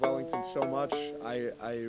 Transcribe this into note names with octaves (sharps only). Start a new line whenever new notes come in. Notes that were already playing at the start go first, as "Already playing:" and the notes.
E3
F#3
E3
D3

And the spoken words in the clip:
Wellington so much. I I